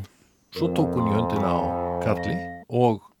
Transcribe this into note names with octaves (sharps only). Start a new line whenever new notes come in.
F2 A#4
C6
G#5 B5 C#6
F5 A#6